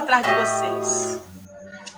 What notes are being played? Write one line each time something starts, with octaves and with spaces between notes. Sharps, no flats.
A2 F#4 G4 D#5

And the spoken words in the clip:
atrás de vocês.